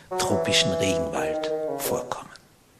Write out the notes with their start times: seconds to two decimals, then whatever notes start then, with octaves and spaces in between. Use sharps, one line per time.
0.11 F#3
0.29 E3
0.45 E3
1.16 D#3
1.33 D#3
1.50 D#3
1.68 C#3
1.86 B2